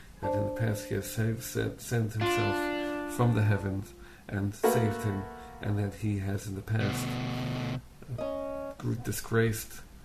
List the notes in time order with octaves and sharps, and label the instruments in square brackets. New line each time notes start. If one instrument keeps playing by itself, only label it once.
[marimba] D4 C5 D5 A5
[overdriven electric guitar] D4 [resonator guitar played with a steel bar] F4
[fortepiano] A3 A#3 F#4 B4 F#5
[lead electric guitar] D2 B2
[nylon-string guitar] C#4 D#5